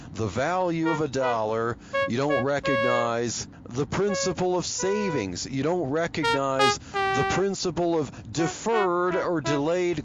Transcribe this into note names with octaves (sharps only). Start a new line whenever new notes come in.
A#4
B4
C#5
C#5
C#5
C#5
B4
A#4
G#4
G4
F#4
F#4
E4
E4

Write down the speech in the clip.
the value of a dollar, you don't recognize the principle of savings, you don't recognize the principle of deferred or delayed